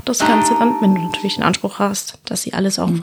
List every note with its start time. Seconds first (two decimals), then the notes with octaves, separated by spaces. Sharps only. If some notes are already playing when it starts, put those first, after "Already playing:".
0.20 A3 D4 D#4 G4 A#5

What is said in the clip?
das Ganze dann, wenn du natürlich den Anspruch hast, dass sie alles auch mhm.